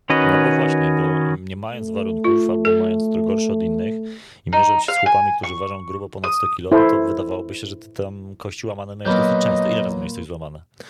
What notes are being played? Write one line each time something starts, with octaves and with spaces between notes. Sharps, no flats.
D#3 C#4 F#4 B4 D#5
A3
F4
A4
D#4
F5
G#5
C#6
D#6
E4 A4 C5
A#2 F#3 A#3 B3 D#5 B5 G6